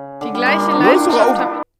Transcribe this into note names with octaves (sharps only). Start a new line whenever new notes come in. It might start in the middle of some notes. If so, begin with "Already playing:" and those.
Already playing: C#3
D3
G3
G3 A#3
D4 F4
D4 F4
E4 G4
D4 F4
D4 F4
D4 F4
E4 G4